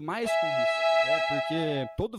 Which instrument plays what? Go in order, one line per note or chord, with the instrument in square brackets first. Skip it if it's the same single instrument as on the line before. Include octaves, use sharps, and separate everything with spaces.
[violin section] E5 G#5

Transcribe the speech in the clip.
mais com isso né? Porque todo